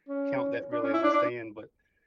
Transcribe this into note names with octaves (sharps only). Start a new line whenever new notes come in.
C#4
D4
C#4
E4
D4
D4